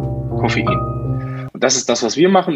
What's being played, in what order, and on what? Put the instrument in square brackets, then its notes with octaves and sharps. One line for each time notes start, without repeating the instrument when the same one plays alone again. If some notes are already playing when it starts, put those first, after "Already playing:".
Already playing: [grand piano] C2 A#2
A#2
C2 D#5 D#6
C3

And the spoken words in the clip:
Koffein. Und das ist das, was wir machen.